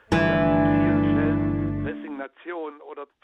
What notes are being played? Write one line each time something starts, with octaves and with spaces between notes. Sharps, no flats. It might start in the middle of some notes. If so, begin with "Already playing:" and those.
G1 G2 E3 F3 A3 D4